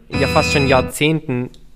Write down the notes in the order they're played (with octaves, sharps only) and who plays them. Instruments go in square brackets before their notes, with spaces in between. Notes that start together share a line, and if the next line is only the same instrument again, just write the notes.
[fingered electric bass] E2 G2 A#2 [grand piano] B3 [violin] E6 D#7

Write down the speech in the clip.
ja fast schon Jahrzehnten,